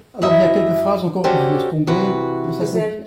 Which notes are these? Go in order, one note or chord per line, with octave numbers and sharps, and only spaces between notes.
F#2 E4 D#5 E5
C#4 D4 F#4 G4 A4 C5
C3 E3 F#4 B4